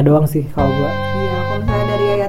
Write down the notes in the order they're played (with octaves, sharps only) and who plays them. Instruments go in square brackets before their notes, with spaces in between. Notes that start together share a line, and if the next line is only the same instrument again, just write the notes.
[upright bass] G2 D3 [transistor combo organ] C5 G5
[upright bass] A#2 [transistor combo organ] C#5 G#5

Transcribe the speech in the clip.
doang sih kalau gua Iya, kalau misalnya dari Yaya